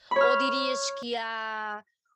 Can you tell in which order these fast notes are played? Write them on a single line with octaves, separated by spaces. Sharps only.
B5 C#5 F6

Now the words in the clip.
Ou dirias que há